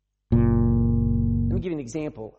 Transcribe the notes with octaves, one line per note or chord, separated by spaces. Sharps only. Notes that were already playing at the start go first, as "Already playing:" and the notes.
F#1 A#2